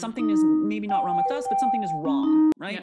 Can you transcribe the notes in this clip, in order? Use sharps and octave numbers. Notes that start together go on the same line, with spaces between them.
D#4
G5
B4
G5
C#4
D#4